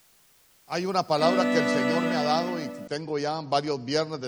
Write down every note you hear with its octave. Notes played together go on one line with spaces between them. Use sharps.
G3 B3 D4 E5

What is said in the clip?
hay una palabra que el Señor me ha dado y tengo ya varios viernes de